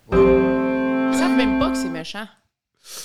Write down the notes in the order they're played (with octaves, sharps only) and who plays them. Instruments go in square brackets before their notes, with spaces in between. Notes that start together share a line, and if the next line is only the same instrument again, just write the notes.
[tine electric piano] A1 C6 [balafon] F#3 G4 C5 [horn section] A3 C4